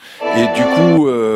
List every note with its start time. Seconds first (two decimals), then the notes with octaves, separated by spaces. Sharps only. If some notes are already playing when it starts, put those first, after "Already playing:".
0.21 B3 E4 A4 D5
0.53 C4 F#4 A4 D5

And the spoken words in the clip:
Et du coup,